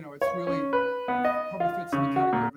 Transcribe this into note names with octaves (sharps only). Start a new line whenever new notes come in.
C#5
C#4
B4
B3
D#5
F4
C#3
F#4
A#2